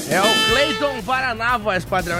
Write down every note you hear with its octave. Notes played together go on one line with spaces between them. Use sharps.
A4